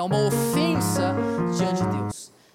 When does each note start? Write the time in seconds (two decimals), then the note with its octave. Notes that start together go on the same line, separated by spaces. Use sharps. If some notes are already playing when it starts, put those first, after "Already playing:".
0.11 C#3
0.32 A#3
0.53 F3
0.74 G#2
0.96 C#4
1.17 A#3
1.38 F3
1.59 F#3
1.80 G#2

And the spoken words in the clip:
uma ofensa diante de Deus.